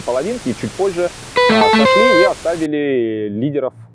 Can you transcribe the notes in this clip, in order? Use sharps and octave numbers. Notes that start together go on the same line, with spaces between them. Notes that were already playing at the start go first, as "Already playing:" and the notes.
B4
A3
A4
A3
C5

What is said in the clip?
половинки чуть позже э, сошли и оставили лидеров